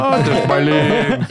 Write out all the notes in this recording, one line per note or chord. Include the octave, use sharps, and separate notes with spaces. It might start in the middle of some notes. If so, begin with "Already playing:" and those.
Already playing: D#5
A#3 F5
A#3 E5
F#4 D#5
D#4 C#5
D#4 D#5